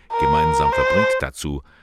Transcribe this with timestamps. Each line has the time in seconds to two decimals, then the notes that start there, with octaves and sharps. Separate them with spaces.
0.12 A#4
0.73 C5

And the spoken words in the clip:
gemeinsam verbringt, dazu